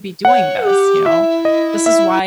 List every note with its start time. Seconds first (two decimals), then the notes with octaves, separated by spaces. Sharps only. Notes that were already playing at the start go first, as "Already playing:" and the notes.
0.25 C#5 F#5
0.65 G4
1.06 E4 E5
1.45 D#5
1.86 E5